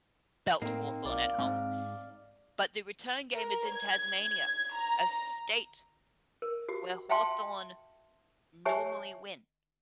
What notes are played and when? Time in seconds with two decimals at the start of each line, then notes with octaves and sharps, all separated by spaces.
0.62 A2 A#3 C4 D#4
1.05 B1 D5 F5
1.39 G#2 C4
3.34 A#4
3.70 G#6
4.75 A#5
6.42 A#4
6.69 F#4 G4
7.10 E5 F5 G5 A5 C6
8.65 G4 C#5 E5 G#5 A5 C#6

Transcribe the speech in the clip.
belt Hawthorn at home. But the return game is in Tasmania, a state where Hawthorn normally win.